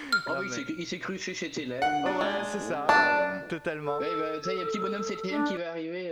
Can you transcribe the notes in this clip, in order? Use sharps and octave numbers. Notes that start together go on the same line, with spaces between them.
F6
F#5
D4
G#3
D4 A5
A4
D4